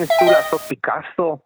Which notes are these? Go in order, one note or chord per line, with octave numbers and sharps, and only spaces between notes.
E5
G5
D#5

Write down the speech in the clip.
ניסו לעשות פיקאסו,